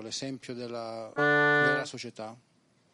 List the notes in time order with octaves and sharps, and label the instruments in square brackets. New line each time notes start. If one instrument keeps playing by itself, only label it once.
[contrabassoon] D3 [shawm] D4